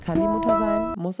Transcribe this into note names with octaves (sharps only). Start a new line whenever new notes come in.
E4
E5